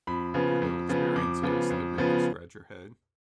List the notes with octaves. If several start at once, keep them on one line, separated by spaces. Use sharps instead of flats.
F2 B5
C#3 F3 B3
F2
C#3 F3 B3
F2 D6
C#3 F3 B3
F2
C#3 F3 B3